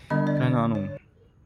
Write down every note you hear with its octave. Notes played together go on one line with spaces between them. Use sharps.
D3 G3 B3 D4 D#5
D5
C#5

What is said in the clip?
Keine Ahnung.